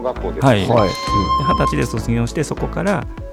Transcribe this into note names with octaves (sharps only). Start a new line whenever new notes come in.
C6